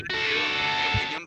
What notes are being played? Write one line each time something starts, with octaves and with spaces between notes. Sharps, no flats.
F#4 A4